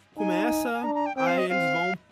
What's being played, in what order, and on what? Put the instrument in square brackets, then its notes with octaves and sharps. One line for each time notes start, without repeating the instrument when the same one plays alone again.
[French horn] D#4 [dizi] G#5
[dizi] G#5
[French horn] D4 [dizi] A#5
[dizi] A#5
G5
[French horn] C4 [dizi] G5
[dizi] F5
D#5
[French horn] C4 [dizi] F5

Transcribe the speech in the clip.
Começa, aí eles vão